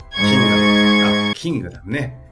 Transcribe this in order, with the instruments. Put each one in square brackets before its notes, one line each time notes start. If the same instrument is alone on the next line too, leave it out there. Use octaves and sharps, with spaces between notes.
[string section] G#2 C#6 G#6